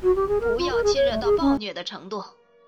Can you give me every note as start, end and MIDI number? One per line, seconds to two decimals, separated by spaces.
0.03 0.14 66
0.15 0.27 67
0.28 0.38 68
0.40 0.53 70
0.58 0.68 65
0.72 0.81 70
0.83 0.91 68
0.95 1.09 73
1.11 1.22 57
1.24 1.35 68
1.41 1.53 61